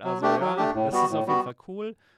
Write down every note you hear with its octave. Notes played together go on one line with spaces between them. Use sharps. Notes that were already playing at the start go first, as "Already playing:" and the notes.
F#3
A3 D4 G4
F#3
A3 D4 G4
A2
G3 B3 F#4
A2
G3 B3 F#4